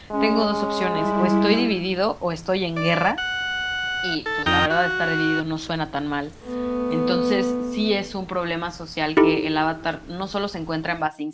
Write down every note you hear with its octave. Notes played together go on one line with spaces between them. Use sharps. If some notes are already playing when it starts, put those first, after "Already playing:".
G#3 C#4
G3 E4
D5
F#5
A4
F2 D#4 G5 A#5
F#4
A3 B3
D#4 E4 G4 A4